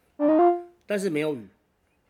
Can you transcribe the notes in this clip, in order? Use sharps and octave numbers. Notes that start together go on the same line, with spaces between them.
D4
D#4
F4